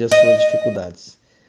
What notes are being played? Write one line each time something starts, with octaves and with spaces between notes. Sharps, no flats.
D#5